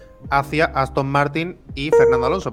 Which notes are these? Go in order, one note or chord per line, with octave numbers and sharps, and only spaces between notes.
A#4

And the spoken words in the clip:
hacia Aston Martin y Fernando Alonso,